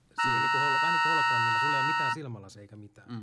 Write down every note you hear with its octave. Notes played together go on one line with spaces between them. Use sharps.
A#5 E6 F#6